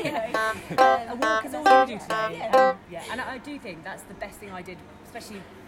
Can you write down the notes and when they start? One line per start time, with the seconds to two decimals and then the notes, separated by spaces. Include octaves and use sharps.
0.34 A3
0.78 C4 G4
1.22 A3
1.66 C4 G4
2.10 A3
2.53 C4 G4